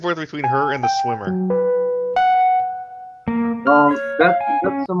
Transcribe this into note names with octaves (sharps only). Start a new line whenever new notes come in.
G#5
G5
F#3
B4
F#5
A#3
F6
C#5
F5
G#5
C#4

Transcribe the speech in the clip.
forth between her and the swimmer. Well, that that's some